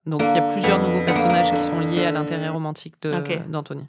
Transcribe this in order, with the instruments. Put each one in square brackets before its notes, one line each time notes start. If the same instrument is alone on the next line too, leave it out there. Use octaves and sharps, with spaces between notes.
[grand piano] D3 [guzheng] A#3
[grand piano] F2 [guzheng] B3
[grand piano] D3 [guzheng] B3
[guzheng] A#3
A#3
[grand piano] D3
D3